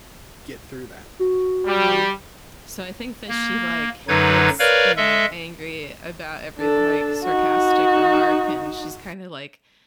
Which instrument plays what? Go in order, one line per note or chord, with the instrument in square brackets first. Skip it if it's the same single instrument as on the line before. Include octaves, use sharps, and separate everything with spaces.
[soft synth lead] F#4
[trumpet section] G3
[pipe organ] A#3
F#2 D3 F#3 D#4 B4 G#6
A#4 B4 C#5 D5 F5
G#3 A4 E5
[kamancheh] D4 A4
D#4 F#4